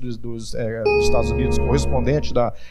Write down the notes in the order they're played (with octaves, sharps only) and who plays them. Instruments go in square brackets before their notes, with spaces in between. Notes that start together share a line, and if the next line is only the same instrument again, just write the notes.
[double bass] C#2 A#3 [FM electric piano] G#4